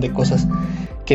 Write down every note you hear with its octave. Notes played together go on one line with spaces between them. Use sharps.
G3
E3 F#3 B3
D6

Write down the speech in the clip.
de cosas que